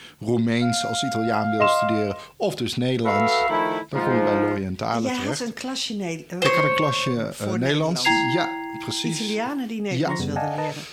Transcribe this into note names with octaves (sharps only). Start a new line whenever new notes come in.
F5
D#5 C6 E7
F#4 A4 B4 E5 F5
D#3 F3 A3 E4
G#2 F3
C5 C#5
E4 G5 A#5 G#6 C7 F7
F3 A#5 C6 C#6 A#6
F#2 C#3 G3 B3
D5 D#5 F5 F#5 G#5 A5
B4 D#5 A5 A#5